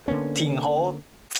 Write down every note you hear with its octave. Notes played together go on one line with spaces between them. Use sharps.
D3 A#3 B3 C#4